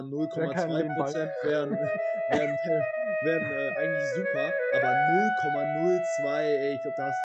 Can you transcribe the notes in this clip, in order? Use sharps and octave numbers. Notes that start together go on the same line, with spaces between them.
E5
F#5
D#5
C#5
B4
A4
G#4
E5
D#5
E5
E5
D#5
D#5
D#5
C#5
B4
C#5
D#5
C#5
B4
C#5
F#5
E5
F#5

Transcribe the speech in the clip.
0,2 Prozent wären, wären, wären äh, eigentlich super. Aber 0,02, ey, ich glaube, da hast